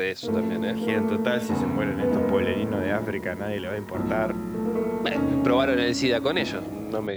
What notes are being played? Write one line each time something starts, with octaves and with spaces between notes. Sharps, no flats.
A#3
A1 A2 F3 A3
A#3
A3
F#1 E2 C#3
B3
G#3 A#3
D2 D3 F3
B1 A2 F3
A3
A#3
A3
E1 E2 C3 D#3 C#4 D#4
A#1 G#2 E3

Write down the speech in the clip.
eso también, ¿eh? total, si se mueren estos pueblerinos de África, nadie le va a importar. Eh, Probaron el SIDA con ellos, no me